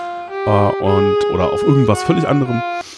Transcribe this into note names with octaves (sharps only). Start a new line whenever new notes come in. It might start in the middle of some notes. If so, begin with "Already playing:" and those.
Already playing: F4
G4
G#4
G#4
F#4
F4